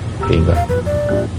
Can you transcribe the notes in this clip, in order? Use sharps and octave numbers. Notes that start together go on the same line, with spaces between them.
E1 G4 A#5 E6
F5
D#1 F#2 F3 B4
D5
A#1 G#2 G4 F#6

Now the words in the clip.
그러니까